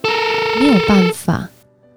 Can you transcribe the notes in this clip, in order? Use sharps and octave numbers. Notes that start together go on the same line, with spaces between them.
A4 A#4